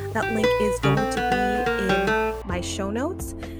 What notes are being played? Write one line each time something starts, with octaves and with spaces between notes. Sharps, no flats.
G4
B4
C#3
C4
B3
B3
A#3
G3
A3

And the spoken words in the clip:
That link is going to be in my show notes.